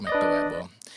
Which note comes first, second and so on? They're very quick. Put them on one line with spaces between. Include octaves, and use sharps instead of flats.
D#5 D5 B4 D4